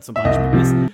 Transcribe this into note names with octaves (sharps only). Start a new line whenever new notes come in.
E5
C2 D#5
C3 F3